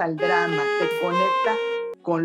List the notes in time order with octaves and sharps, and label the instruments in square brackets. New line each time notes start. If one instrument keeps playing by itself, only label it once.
[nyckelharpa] G#4
G#4
A#4
C5
A#4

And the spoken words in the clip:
al drama, te conecta con